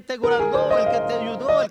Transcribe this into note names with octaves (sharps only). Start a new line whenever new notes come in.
A#4
G#4
C5
D#5
F5
D#5